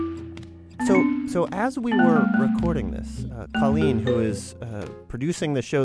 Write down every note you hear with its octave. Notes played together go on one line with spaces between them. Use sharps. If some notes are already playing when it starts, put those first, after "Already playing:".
Already playing: E4
B3
C4
D4
B3
A3
G3
A3
A3
G4
B4